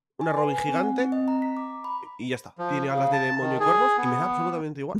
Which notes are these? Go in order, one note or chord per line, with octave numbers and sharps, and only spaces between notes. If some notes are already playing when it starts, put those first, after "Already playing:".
G#5
B4
G#5
C4
F#5
C4
D#5
A#5
B6
D6
B5
F3
C#3
A5
D#3
G#4
B3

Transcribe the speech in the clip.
una Robin gigante. Y ya está. Tiene alas de demonio y cuernos. Y me da absolutamente igual.